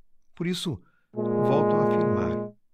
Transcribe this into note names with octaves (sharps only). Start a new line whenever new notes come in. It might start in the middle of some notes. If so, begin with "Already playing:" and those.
A#2 G#3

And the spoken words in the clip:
Por isso, volto a afirmar: